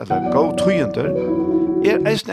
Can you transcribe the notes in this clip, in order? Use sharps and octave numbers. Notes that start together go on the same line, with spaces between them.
E2 B2 F#3 F#5
D5
D5
E2 B2 F#3 C#5
B4
E4
F#4
E4
F#4
F#4
D3